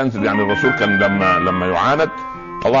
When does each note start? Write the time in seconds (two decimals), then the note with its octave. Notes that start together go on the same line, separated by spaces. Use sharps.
0.18 C#4
0.34 A#5
0.49 D#3 G5
0.64 F5
0.80 C#4 G5
1.01 F5
1.11 D#3
1.21 D#5
1.41 C4 C#5
1.72 C4
2.03 C4
2.34 F3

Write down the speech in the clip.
ينزل يعني الرسول كان لما لما يعاند الله